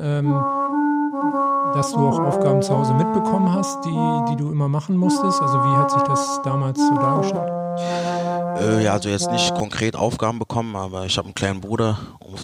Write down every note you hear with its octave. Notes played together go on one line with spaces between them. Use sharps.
D4
C#4
D4
C#4
D4
C#4
A#3
E3
F3
G3
G3
A3
C#4
A#3
D4
C#4
D4
C#4
G3
G3
F3
F3